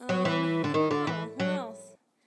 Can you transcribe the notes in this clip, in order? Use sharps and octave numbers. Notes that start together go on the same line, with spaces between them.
F#3
E3
D3
D#3
D3
E3
F#3